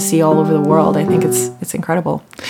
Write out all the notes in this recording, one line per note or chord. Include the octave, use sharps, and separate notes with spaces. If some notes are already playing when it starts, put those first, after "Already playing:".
Already playing: G3
G3
G3
B2